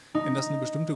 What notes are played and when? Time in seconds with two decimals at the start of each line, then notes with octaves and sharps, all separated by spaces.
0.15 D#4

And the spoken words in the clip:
in das eine bestimmte